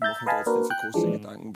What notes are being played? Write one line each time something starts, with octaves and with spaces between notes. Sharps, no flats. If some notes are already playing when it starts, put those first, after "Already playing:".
E5 A#5 G6 A6
B4 D#5 F5 G#5 A5 B5
A#3 D4 F#4 A#4 B4
G5 F#6
E3 F3 G#3 D4